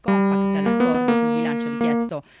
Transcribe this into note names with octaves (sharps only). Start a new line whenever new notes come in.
G3
A#3
B3
B3
A#3
A#3